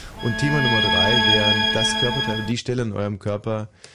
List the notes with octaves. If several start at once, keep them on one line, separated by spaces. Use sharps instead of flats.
A3 G#6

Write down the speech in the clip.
Und Thema Nummer drei wären das Körperteil, die Stelle in eurem Körper,